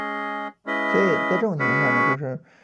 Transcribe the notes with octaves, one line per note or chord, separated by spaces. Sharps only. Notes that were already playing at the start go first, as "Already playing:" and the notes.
Already playing: G#3 C#4 G#4 D#5
G#3 C#4 E4 B4 D#5
G#3 C#4 F#4 B4